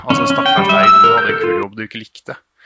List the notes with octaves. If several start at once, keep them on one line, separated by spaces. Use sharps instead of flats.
C#4
C#4
G5
G3
E5
E6
A#4
G6
A4
F4